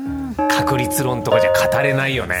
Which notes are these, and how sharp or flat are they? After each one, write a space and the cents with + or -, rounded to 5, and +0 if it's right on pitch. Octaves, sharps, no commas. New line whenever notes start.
D#4 -30 C#5 +0 A5 -45
C5 +25 D#5 +0 A#5 +0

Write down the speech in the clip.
確率論とかじゃ語れないよね。